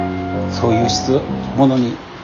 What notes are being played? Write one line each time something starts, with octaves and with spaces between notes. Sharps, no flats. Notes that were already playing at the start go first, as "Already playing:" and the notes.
Already playing: F#2 F5
F#1
F5
C2 F#5
C2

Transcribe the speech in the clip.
そういう質ものに